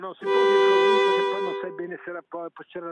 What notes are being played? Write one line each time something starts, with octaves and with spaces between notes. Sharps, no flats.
G4 B4